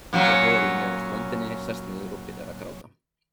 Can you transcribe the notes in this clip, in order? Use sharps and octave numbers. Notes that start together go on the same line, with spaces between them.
A#2 F#3 C#4